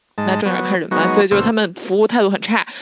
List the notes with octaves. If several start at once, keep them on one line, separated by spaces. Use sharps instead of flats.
G#2 G#3 A5
F#3 B3
F#3 G#3 B3 D#4 F#4
D2 B2 C5 E6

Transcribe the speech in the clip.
拿正眼看人吧，所以就是他们服务态度很差。